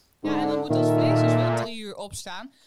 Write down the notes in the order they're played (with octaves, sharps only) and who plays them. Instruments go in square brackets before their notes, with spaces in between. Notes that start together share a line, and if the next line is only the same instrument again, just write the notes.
[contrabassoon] G#2 [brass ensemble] D3
[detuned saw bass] A#2 [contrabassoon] D#3 [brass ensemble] A4 A#4 E5